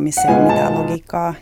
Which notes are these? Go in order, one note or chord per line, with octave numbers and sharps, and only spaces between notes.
F#5
B2 G#3 B3 F4 G#5
A5